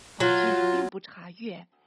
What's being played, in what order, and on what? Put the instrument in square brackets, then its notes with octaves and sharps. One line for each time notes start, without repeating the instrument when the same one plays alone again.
[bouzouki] F#3 [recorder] F4